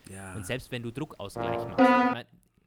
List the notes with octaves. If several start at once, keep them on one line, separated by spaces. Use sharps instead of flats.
A1 A#2
B3 C4 C5